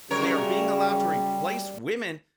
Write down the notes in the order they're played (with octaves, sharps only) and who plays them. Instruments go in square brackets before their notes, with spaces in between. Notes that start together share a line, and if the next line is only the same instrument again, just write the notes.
[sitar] F#2 A#4 C#5 [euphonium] C#3 [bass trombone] G3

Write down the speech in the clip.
and they are being allowed to replace women